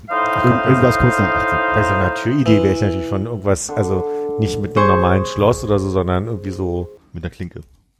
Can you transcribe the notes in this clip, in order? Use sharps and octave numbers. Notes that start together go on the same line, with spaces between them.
A2 D#4 C5 F5
E3
D3
G#4 C5 C#6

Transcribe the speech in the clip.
nicht. Ir irgendwas kurz nach 18 Uhr. Bei so einer Türidee wäre ich natürlich von irgendwas, also nicht mit einem normalen Schloss oder so, sondern irgendwie so, Mit einer Klinke.